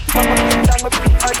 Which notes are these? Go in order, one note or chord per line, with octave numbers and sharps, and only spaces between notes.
A#3 D4